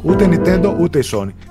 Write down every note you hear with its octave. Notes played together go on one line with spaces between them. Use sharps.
A2 G3 B3
B2 A3 E4 B4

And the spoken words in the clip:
Ούτε η Nintendo ούτε η Sony.